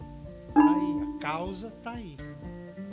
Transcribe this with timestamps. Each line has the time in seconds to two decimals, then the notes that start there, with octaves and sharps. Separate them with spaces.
0.56 D4 D#4 B5